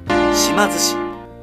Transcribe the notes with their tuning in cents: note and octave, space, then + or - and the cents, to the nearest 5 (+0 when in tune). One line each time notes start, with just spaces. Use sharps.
G#3 +5 D4 +0 F4 +0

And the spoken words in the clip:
島津氏